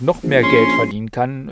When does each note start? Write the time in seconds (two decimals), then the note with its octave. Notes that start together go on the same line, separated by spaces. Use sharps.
0.23 A#1
0.43 C#4 C6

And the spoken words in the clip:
noch mehr Geld verdienen kann.